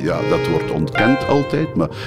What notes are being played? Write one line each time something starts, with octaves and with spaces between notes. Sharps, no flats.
G#4 A#4
C5 F5 G5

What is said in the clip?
Ja, dat wordt ontkend altijd, maar